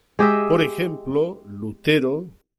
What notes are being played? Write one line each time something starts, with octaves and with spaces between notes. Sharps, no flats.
G#3 G4 D#5 E5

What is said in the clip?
Por ejemplo, Lutero